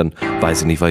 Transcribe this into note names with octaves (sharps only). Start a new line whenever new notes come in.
A1 G2 E4 G4 C7